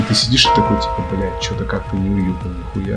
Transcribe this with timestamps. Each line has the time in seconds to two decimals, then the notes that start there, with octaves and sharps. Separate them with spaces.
0.45 A#4 C5 E5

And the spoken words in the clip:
и ты сидишь и такой, типа, блядь, что-то как-то неуютно, нихуя.